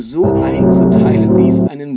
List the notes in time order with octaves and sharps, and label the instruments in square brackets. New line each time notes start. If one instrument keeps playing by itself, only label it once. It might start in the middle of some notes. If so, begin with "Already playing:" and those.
[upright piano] C2
C3 F#3 A3
A2
F#3 C4 F#4